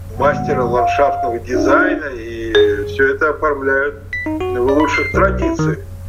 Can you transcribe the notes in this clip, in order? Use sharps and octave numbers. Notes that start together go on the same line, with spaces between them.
G#1 B2 F#5
F5
D4 E4 F4 G4 D5 D#5
G#4
B6
D#4
F#4
D5
B5
C7
B1
E4
D#3